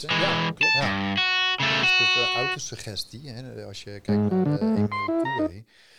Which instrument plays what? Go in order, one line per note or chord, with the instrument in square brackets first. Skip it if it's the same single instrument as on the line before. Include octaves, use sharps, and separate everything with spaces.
[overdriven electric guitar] E3 G#3
A5
G2
F#4
C#3 A3
F#4
[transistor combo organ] G#2
F#3
D3
A3
G#2
C6
E4
A#5
D#4